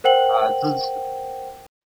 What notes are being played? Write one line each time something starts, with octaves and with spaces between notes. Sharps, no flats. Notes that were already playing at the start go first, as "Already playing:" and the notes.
A#4 C5 F#5 G5 F#7